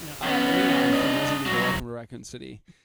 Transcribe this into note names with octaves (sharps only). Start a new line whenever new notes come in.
F2 B3 C#4
D4 D#5
C2 F#3